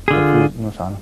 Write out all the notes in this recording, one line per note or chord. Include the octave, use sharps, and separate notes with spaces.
D3 F4 G#4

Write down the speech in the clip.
我去那啥呢？